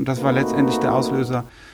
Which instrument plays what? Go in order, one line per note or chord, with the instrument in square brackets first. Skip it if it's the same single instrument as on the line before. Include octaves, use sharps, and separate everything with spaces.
[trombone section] C3 A3 A#3 D#4 F#4 B4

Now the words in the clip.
Und das war letztendlich der Auslöser